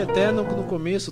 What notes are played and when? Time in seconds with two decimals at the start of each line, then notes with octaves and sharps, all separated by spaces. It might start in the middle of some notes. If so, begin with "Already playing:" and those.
Already playing: C#2 C#3 F3
0.09 A#4
0.27 B4
0.45 A#1 A#2 F3 B4